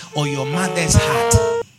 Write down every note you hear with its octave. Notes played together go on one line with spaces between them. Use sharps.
A4
F#3
G#3 A#4
A#3
A3